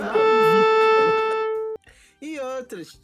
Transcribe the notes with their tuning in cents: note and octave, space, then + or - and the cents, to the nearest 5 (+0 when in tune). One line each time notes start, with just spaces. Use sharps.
A4 +0